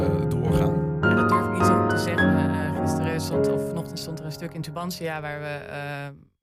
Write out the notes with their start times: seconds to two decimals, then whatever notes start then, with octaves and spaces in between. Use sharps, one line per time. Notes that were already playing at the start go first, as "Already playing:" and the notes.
Already playing: D#2 C#3 F3
0.46 D#2 C#3 F3
1.02 G#2 F#3 A#3 F4 F6
1.17 D#6
1.32 C6
1.60 G#2 F#3 A#3 F4 D#6
1.89 F#6
2.17 F#2 D#3 F#3 A#3 C#4 G#6
2.75 F#2 D#3 F#3 A#3 C#4
3.32 C#3 G#3 C#4